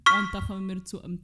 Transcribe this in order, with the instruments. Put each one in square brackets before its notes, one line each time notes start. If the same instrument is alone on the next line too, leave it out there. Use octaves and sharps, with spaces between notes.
[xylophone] C#6 F6 B6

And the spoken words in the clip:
Und da kommen wir zu einem